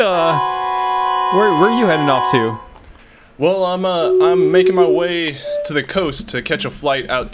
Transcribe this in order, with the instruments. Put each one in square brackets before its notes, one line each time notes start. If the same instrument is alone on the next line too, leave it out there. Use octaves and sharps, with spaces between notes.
[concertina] F#4 B4 C5 G#5 B5
[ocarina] F#4
D5